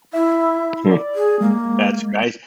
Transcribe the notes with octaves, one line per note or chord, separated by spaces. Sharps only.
E4 E5
D5
G#4
G#3 A#3